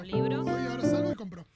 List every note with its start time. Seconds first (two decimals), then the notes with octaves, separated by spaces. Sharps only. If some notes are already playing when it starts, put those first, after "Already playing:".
0.12 C3 G3 A4
0.47 F4
0.83 A2 F3 D4